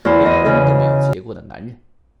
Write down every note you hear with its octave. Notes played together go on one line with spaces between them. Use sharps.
E2 C5
E2 D#5
C#3